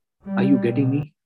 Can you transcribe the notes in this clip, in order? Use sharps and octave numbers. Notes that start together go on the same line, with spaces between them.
G3
B2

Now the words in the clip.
Are you getting me?